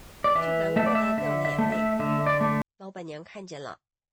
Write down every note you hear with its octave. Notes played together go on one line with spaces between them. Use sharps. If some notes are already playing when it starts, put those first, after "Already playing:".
D5
E3 E5
A3 E5
D5
E5
D3 E5
E5
A3
E5
D3 E5
D5
A3